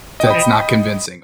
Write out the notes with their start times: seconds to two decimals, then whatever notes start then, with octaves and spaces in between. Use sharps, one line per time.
0.20 D#5
0.23 G5
0.27 D#6
0.30 B5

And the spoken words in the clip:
that's Eh. not convincing.